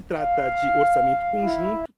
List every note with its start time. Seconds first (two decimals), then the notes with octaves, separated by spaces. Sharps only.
0.18 F5
1.42 E4